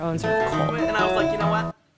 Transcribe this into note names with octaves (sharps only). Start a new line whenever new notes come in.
A3
B2
D#3
E4
F#3
E4
E2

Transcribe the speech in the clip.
own sort of cult. And I was like, you know what?